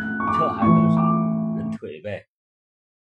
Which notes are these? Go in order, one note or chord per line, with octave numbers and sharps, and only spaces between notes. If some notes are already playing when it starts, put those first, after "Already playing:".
Already playing: A2 E6 F#6 G#6
C#6
D6
A2 E3 C#6
D6